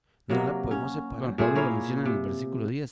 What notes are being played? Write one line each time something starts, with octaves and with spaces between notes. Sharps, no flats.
C3 F#3 A#3
C#4
A#2 A3 C4 G#4
A#3 E4 C#5 F5
C3